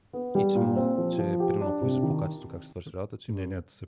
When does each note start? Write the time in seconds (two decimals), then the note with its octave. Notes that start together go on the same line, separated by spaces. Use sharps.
0.13 B3
0.35 G3
0.55 A#2
0.76 C4
0.98 F3
1.18 F3
1.40 G4
1.61 D4
1.82 C3
2.03 D#3